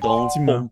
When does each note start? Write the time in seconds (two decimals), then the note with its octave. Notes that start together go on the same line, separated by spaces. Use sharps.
0.02 G#5
0.07 C6
0.13 D5
0.18 F#5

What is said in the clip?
Donc,